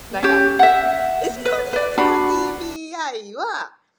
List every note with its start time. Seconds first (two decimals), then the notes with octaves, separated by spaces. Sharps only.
0.23 C#4 G4
0.59 E5 F#5
1.45 B4
1.73 B4 D5
1.98 D4 F#4 B5